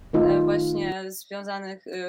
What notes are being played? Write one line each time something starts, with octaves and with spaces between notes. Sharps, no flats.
D#3 A3 D#4 F4